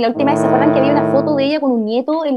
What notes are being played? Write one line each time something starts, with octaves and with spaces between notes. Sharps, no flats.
A2 D#3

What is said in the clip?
La última vez, ¿se acuerdan que había una foto de ella con un nieto en